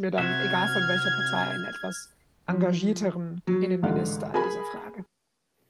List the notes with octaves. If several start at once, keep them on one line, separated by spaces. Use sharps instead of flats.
C3 F#4 E5 F6 G#6
F3
F#3
A1 G#2 D3 D4 F5 F#5
G#4 A#4 G#5 B5